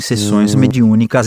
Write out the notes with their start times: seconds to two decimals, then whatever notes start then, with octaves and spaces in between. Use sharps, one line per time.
0.13 G#2